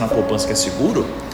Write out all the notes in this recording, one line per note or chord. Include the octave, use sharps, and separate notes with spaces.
C#4